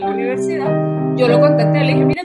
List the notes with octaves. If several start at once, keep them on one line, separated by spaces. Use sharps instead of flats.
G3 G5
C3
D#3 D#5
C3
D#3 D5
D#3
C3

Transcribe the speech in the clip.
la universidad, yo lo contacté, le dije, mire,